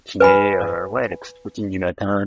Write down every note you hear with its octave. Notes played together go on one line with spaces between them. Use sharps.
B4 G#5 B5